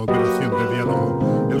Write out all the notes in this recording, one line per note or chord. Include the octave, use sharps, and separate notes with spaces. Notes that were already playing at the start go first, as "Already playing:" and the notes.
F#3 A#3 F#4 G4 B4 D#5
B4
A#2 C#3 C4 F4 A#4
B2 D#3 G#3 C4